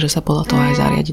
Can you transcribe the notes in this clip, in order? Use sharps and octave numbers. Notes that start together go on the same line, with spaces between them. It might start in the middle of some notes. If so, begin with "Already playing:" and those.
B3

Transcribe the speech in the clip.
že sa podľa toho aj zariadi